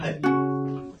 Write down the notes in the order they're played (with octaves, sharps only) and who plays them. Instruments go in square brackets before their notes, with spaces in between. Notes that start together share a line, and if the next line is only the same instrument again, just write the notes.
[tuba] C#3 [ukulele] C#4 F#4